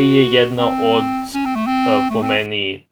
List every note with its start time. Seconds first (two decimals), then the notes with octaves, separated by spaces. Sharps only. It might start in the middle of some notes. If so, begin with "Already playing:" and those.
Already playing: F#4
0.59 C4
1.34 C#4
1.45 C4
1.55 A3
1.67 C4
2.10 A3
2.22 C4